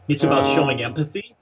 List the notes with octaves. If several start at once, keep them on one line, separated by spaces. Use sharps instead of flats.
D#2 C#3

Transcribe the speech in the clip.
It's about showing empathy.